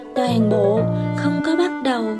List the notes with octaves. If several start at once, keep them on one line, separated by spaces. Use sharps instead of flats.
C#5
A#2 F3 B4
D#5
B4
C#5
A#2 F3 D#5
F3